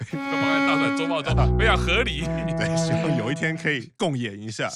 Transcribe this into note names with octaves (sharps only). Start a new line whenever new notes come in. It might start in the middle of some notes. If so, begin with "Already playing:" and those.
C#4
B1
E3